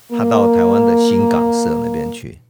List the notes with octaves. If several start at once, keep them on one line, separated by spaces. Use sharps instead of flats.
A#3